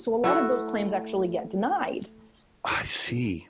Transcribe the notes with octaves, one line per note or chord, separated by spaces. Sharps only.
A3 E4 F#4